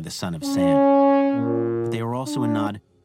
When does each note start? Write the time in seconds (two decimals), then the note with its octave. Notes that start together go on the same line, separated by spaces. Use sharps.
0.43 C#4
1.35 A#2
2.27 D4